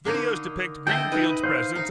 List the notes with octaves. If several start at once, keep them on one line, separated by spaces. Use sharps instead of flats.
D3 A#3 D#4
D3 E4 D#5 G5 A5
D#4 B4
C5 F5
D#4 F5